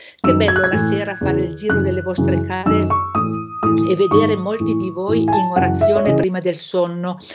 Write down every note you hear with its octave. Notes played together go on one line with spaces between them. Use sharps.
F#2 D#3 E6
G#6
F#6
G#6
A2 E3
E2 C#3 E3
F#2 C#3 E3 F#6
F#2 C#3 E3
F#2 D#3 E6
C#6
A2 E3 D#6
A2 E3 D#6
G#2 D#3 C#6
A2 E3
A2 E3
G#5
A5
F#2 C#3 E3 F#5
E5
C#5
C#3 E3 D#5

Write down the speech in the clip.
Che bello la sera fare il giro delle vostre case e vedere molti di voi in orazione prima del sonno